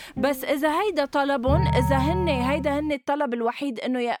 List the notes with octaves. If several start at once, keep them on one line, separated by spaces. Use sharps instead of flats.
C4
D#2 B2 D3 F#3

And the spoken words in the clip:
بس إذا هيدا طلبهم إذا هن هيدا هن الطلب الوحيد إنه